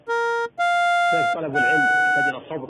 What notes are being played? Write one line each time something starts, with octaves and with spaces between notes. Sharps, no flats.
A#4
F5
F#5